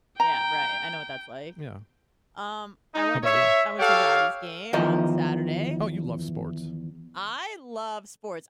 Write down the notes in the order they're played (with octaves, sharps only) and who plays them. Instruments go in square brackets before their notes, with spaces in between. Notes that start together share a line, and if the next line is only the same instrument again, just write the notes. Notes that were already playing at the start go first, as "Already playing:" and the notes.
[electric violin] G5 [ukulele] A#5
[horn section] D#4
C#5 E5
G4 A4 C#5 F5
[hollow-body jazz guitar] E2 D#3 F3 A#4 D#5